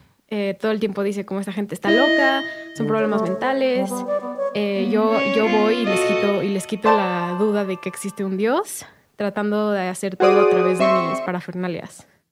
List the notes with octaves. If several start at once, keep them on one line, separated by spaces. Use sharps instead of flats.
E4 D#5
D3
C#5
A3
C#5
C5
G3
B3
D5
B3
C#5
A#3 B3
C#4 C#5
B3 F4
F#4 A4 D#5
C5 D5 A5
F#4 G#4 C5 D5 D#6
C4 E5 C6 C#6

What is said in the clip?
eh, todo el tiempo dice cómo esta gente está loca, son problemas mentales. Eh, yo, yo voy y les quito y les quito la duda de que existe un Dios tratando de hacer todo a través de mis parafernalias.